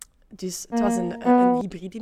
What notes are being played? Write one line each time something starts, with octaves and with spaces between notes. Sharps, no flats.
A#3
B3